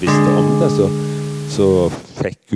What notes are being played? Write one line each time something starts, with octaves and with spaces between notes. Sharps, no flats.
D3 G#3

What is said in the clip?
visste om det, så, så fikk